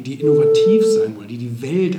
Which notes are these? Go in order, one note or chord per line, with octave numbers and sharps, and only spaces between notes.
A4